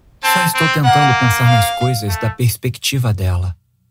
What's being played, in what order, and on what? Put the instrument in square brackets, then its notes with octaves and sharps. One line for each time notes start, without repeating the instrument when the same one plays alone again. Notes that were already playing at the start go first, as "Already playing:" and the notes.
[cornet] C4 [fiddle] A5
[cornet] C4
[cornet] A#3 [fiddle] F#5
[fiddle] F5
[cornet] A3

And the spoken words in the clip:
Só estou tentando pensar nas coisas da perspectiva dela.